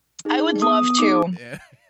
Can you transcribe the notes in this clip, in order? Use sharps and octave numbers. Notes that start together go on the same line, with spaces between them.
D#4 G#4
B3 D#6
D#4 G#4 D6